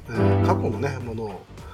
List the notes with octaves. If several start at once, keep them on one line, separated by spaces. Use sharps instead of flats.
G2 E3 G3 B3 E4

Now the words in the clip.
えー過去のね、ものを